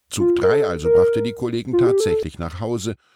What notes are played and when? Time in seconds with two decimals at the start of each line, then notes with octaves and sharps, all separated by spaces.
0.19 F4
0.43 A#4
0.51 A4
0.84 A#4
1.73 F4
1.87 G4
2.00 A4